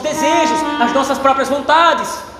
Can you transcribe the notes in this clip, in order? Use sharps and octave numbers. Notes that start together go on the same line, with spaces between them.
D#4
D4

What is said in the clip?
desejos, às nossas próprias vontades,